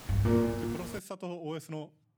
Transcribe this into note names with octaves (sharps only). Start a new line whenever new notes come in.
G2
A#2